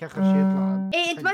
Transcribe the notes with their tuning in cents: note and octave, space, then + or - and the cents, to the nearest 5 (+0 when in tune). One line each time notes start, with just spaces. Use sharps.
G3 -40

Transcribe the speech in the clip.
اخر شيء يطلع. إيه أنت ما.